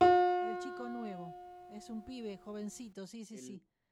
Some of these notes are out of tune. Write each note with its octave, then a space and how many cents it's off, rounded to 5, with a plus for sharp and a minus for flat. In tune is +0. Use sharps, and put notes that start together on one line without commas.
F4 +45